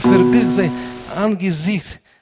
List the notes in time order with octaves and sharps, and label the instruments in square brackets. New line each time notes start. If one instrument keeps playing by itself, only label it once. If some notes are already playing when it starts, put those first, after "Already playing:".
[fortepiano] B2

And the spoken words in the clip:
verbirgt sein Angesicht